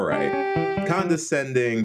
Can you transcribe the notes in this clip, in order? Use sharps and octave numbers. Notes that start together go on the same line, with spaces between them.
D4 G4
C#4
E3
G3
F3